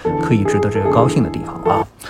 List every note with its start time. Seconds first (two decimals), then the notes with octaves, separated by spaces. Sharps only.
0.05 E2 D3 A4
0.45 G#4
0.75 A4
0.85 E2 D3 G#4
1.65 E3 A4